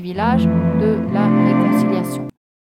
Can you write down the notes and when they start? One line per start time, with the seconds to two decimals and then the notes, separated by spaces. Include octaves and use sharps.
0.13 F2 E3 A3
1.10 C3 F3 A3 D4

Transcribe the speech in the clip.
villages de la réconciliation.